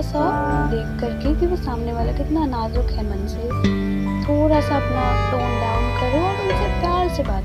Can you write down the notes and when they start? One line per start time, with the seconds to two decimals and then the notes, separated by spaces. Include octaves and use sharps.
0.19 C#3 D4
3.64 G2 G3
4.53 E2 A#3 B4 D5
4.95 G#4
5.40 A#3 G#4 B4
5.98 D#2 B5
6.50 F#3 E4 C5 C#5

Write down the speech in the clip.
सा देख करके कि वो सामने वाला कितना नाजुक है मन से। थोड़ा सा अपना टोन डाउन करो और उनसे प्यार से बात